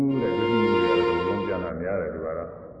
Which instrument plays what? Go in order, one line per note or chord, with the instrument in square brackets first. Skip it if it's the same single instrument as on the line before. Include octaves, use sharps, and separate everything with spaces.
[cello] F4 A#4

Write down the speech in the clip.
တဲ့တွေ့ထီမှုတွေကတော့ဒီလိုလုံးပြန်တာများတယ်ဒီကတော့